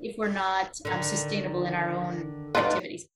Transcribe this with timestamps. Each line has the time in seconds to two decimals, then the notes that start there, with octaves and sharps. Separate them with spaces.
0.85 D3 D#3
2.55 D#4 F4 B4 D5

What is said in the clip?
if we're not um, sustainable in our own activities.